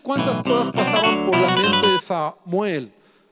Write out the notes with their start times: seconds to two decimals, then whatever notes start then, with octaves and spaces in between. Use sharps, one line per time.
0.16 B1 A2 E3
0.45 C2 C3 E3
0.74 C2 B2 F#3 C4
0.87 D4
0.96 E4
1.04 D2 D3 F#3 F#4
1.33 C2 B2 F#3 E4
1.48 F#4
1.57 B4
1.63 G2 F#3 C5
1.73 B4
1.83 B4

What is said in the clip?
cuántas cosas pasaban por la mente de Samuel,